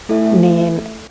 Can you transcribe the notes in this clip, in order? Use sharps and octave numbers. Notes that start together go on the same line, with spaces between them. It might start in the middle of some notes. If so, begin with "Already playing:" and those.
A3 E4 A4 E5